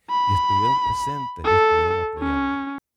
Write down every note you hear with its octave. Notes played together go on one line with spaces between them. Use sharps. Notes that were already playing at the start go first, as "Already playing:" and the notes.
B5
A4
C#4